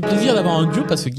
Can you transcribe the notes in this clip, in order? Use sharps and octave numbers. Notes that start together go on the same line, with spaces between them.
D3 E3 F#3 G#3